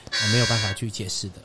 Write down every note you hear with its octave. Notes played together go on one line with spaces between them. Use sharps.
C4 E4 G4 B4 C#5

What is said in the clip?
啊没有办法去解释的。